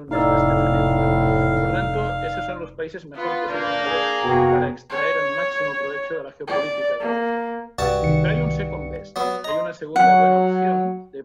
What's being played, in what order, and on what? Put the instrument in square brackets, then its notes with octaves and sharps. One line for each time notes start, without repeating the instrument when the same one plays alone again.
[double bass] F1 [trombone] A2 [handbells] D#4 D5 E6 [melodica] F5
[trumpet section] B3 [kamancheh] F4 B4
[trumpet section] A#3 [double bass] D4 [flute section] G6
[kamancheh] G#4 A#5
[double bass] F1 B3 [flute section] F#4 F5 G5
[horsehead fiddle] C#5
D5
A#3
[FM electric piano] C2 [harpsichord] G2 F#4 A5
[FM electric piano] C2 D#3 C#7
[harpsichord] F#3 B3
[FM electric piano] D#5 C6 [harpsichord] A#5
[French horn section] F#3 [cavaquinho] F#5